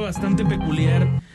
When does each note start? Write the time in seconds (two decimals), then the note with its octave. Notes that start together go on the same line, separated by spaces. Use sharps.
0.15 G2 E3 G3 C4 G#5
0.45 G#5
0.61 G5
0.77 F2 C3 C4
0.86 A#4
0.96 G#4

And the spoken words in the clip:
bastante peculiar